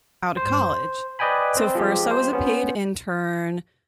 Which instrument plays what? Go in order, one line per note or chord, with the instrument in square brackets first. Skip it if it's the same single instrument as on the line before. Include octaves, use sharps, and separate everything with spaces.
[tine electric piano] C5
B4 D5 D#5 G5 G#5 B5
C4
F3 G#3 G4
C5
B3 C#4